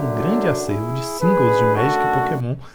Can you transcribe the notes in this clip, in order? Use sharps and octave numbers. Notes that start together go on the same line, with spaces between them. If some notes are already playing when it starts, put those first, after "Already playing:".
Already playing: F#2 D3 F#3 A3
D4 F#4
E4 G#4
F#2 D3 A3 G#4 B4
F#4 A4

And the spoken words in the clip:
um grande acervo de singles de Magic e Pokémon,